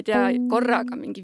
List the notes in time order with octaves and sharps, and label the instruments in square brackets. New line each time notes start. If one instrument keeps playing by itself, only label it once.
[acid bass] B3